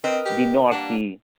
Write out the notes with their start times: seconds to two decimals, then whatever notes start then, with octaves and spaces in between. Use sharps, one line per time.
0.04 C4 A#4 B4 D#5
0.25 G4
0.71 G3 A#3 D4 F#5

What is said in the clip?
de norte,